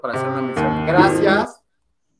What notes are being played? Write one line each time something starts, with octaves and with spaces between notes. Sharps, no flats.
C3
D#2 D#3
D#3
F2 F3
G#3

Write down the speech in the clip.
para hacer una mención. Gracias.